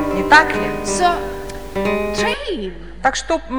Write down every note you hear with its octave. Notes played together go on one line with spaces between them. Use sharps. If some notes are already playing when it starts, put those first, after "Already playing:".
Already playing: G2 D#3 G3
C4
B3
G#3
G3
G3
G#3
G#3